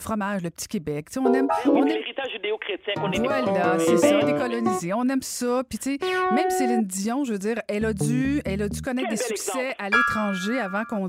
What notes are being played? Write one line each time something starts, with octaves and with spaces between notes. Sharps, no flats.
G4 A#4 B4 F5
E5 F#5 G#5 A#5 D#6 E6
C#4 D4 E4 G#4 B4 C#5
A4 F#5
D#3
D3
D#5
G3
E3
F3
D4
D3
F4
F#4
F#4
D#2
D3
D2
D#2
D#2
D6 E6 F6 G#6 D7